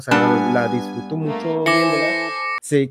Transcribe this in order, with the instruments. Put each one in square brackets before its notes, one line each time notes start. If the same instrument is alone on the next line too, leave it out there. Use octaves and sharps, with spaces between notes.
[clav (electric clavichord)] G2 [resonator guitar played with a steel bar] B3 D4 A5 [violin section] G#5
[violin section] A3 A#3
[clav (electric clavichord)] E3 [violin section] A4 C5 G#5 [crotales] D6 A#6 C#7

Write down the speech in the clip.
sea, la disfruto mucho viéndola, sé